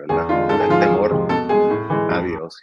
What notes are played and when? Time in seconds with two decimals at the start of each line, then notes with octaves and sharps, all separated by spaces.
0.09 E2 G#4
0.29 D3 G#3 F4
0.49 G#2 A4
0.60 G#4
0.69 F3 G#3 F4
0.81 G#4
0.89 E2
1.10 C3 F3 G#3
1.29 B2 A4
1.49 G#3 G#4
1.70 A2
1.90 E3 G#3
2.10 F2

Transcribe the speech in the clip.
¿verdad? Está el temor a Dios